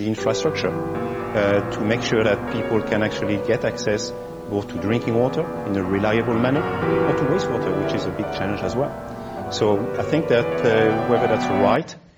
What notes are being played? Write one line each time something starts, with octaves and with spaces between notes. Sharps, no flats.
F#2 G4 B4
G1
E3
A#2
A#1
A#2
B2
C#2
B2
C#3 A#4 C#5
D2
A#4
D2 B4
C#5
A#2 B4 D5
B1
A#2
B2
E2
B2
C#3 B4 D5
E2
E2
A#2
A#1
A#2
F#2
G1 F#4 A#4
E3 G4 B4
D3
E2
D3 E5
D5
C#3 A#4 C#5
C#5 E5
C#2
D5 F#5
C#2
G5
A#2 E5 G5
B1
A#2
G5
G2 D5 F#5
B4
F#4 A#4
G1
G4 B4
G1
A#4 C#5
D3 B4 D5
B4 D5
E2
C#5 E5
D3
D5 F#5
B2 E5 G5
B1 D5 F#5
B2 C#5 E5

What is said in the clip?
the infrastructure to make sure that people can actually get access both to drinking water in a reliable manner or to wastewater, which is a big challenge as well. So I think that uh, whether that's a right